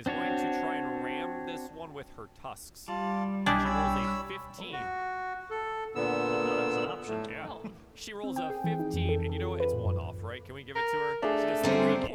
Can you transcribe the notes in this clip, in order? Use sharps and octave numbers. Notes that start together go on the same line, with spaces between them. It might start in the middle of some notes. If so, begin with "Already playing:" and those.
C4 D4 F#4 C#5
G3 F4 A5
B1 D4 E4 D#5 G5 G#5
C#5 B5 E6
F#4
A4
A#2 D3 B3 E6
A2 A3
C4
G5
G#4
E3
D#4
F2
A4
A4
F4
B4
A2
F#2
A#4
A3 D4 G#4 C#6
D3 G3 C4 C#4 C5 A#5 E6